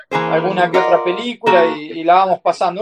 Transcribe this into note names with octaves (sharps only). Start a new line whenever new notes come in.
E3 A#3 G#4 C5
F4 A#4 D5 D#5 F#5
A#3 F#4 A4